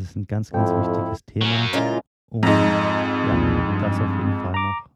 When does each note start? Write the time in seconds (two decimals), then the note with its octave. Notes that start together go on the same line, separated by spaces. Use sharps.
0.53 F2 G#2 E4 A4 G5
1.41 F#3 C#4 A#4
1.73 A#2 C#3 G#3 E4 F4
2.43 F2 G#2 D#5 A#5
3.31 B1 E2 A#2
3.69 G2
4.54 A#5 D6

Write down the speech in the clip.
es ein ganz, ganz wichtiges Thema und ja, das auf jeden Fall noch